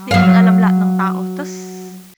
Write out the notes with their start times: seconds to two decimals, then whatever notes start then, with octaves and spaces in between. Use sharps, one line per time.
0.11 F#3 F5